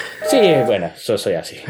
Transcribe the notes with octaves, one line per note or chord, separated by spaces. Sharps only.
A4 D#5 F#5 G5